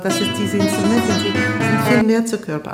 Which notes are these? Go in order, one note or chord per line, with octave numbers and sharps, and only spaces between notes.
B2 E4
B2
A2
G#2
A2 D#4
F#2 F#4
E4
F#2 F#4
G#2 E4
A2 B3
C#3 A3
D#3 G#3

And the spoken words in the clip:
Das ist diese Instrumente, die sind viel mehr zu Körper.